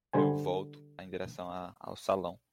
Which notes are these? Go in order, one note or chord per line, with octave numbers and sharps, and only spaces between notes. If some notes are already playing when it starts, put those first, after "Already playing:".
D3 G3 C5 G#5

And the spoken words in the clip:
Eu volto em direção a, ao salão.